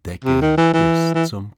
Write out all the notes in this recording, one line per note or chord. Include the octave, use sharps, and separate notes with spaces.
C3
D#3
E3
E3
E3